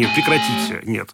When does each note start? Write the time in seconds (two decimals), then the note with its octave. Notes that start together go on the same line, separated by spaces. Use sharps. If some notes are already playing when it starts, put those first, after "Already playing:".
0.03 A3 G#5